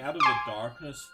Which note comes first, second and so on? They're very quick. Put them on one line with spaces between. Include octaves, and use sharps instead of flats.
D6 C6 G#5